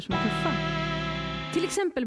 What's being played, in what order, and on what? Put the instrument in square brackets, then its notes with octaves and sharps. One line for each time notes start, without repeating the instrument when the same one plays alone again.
[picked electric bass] B1 F#3 G3 [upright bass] D#3 [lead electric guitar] C4 C#4 [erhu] E4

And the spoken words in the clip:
som är tuffa. Till exempel